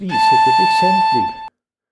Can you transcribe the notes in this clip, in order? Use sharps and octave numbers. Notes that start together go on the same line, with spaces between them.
A5